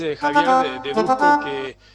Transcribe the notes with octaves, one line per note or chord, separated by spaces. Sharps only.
D4
D4
C4
A3
C4
D4